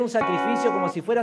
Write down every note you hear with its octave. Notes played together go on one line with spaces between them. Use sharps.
C#4 F#4 B4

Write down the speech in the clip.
un sacrificio como si fuera